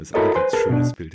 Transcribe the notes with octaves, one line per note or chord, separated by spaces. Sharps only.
E4 F#4 A4 A#4 C#5 D#5
B4 C5 G#5 C6
G#4 A#4 B4 A5
B2 D4